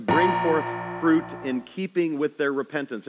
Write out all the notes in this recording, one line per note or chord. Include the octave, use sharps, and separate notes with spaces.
A#1 A#5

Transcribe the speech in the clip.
bring forth fruit in keeping with their repentance.